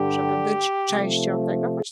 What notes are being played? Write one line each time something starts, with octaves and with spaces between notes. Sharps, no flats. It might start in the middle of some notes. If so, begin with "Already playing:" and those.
Already playing: G2 D3 G3 G4
C3 F3 A3